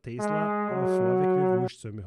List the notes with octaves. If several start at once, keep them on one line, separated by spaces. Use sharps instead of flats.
G#3
F#3